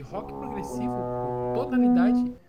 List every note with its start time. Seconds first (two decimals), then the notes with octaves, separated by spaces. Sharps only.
0.10 C#2
0.69 B2
1.68 B3